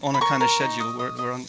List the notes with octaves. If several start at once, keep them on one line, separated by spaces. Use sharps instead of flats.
B5
A#4 C#6
A#4
D#4
D#5
D#5
D#5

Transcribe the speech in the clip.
on, a kind of schedule. We're, we're on,